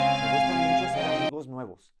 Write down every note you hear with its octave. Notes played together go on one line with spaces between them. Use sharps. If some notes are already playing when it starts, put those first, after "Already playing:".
Already playing: C#2 C#3 G#3 C4 F5 G#5
C#2 C3 F3
C3 F3 C4 D#4 D#5 G5